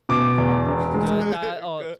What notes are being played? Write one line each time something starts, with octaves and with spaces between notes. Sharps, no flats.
B2 D6
E2
E1
G#3